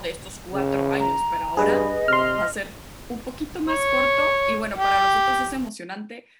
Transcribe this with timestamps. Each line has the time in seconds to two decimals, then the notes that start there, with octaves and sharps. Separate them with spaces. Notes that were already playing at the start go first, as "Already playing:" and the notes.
0.53 C#3
1.00 A#5
1.57 G2 G#4 B4 D#5
2.08 C3 C6 F6
3.68 C#5
4.77 G4